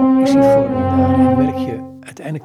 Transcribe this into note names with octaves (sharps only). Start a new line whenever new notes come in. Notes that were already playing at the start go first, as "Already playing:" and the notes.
Already playing: C4
C2 A#2 C#4
F#2 C#3 C4